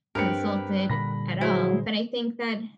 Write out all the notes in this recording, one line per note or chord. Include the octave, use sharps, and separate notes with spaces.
G2 C4 A#4 B4 G5 C#7
A#2 D3 G3 B5 A#6
F#3 E4 G#4 C5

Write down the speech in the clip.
consulted at all but i think that